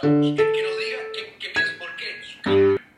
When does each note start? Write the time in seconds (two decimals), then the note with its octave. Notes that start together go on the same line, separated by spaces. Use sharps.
0.03 D3
0.38 A4
1.56 G#6
2.46 G2